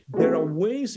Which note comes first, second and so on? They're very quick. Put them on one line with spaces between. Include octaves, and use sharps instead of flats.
G#3 F#4 A3 C4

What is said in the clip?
So there are ways